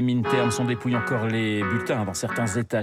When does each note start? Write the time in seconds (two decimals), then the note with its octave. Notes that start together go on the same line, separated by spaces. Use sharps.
0.24 C#3 F#3 A3 G#4
0.93 F#3 B3 F#4
1.61 F#3 B3 F#4
2.29 F#3 A3 C#4 F#4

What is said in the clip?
midterms sont dépouillés encore les bulletins dans certains États.